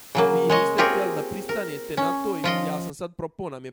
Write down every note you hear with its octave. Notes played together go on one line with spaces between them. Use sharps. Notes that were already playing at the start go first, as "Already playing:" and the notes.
C#3 F#3 A#3
G#3 C#5 D#5
C4 F4 G4 G#4 A#4 C#5
A#4
C#4
F3 F4 D#5